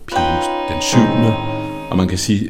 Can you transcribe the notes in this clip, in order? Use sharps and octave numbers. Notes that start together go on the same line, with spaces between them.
C#4 D#4 F4 B4 G5
A2 D#3 G#3 C4